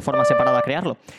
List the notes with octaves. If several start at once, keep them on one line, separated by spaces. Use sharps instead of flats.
D5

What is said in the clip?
forma separada a crearlo.